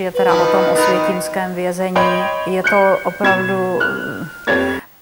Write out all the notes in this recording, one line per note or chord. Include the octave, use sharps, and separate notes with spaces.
B4
D#3 F3 E4
B3 D#4 A#4
D#3
C#5 D#5 G5 B5 C6
F#6 G6 C#7
B2 G#6 E7
F6 F#6
F2 B3 G4 C#5 G#6 A6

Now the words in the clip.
je teda o tom osvětímském vězení. Je to opravdu eh,